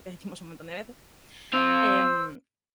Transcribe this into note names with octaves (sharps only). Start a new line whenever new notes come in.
C4 C5 F5 E6